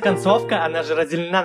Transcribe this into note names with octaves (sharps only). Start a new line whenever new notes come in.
A#4
A#2 G4
A#4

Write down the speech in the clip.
концовка, она же разделена